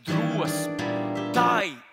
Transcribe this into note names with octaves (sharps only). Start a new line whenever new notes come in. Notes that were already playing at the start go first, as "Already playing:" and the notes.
D#3 E3 G3 C#4 C#5
D4 G#4 D5
A#2 G3 A#3 B3 E4 G#4
G4 E5
F3 G#3 B3 C#4 F#4